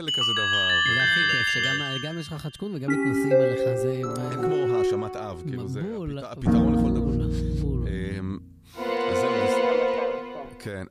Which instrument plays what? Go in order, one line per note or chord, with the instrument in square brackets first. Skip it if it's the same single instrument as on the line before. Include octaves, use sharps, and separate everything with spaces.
[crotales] F#7
D6
G#6
G7
A6
C7
G6
C7
F7
F7
G7
[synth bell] C#4 B6 [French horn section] G4
[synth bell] C5
[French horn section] E2 D3 [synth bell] E6
[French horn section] F#4
[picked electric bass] A#1 F2 D#3 A#3
[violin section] A#3 B3 F4 B4 C5 F#5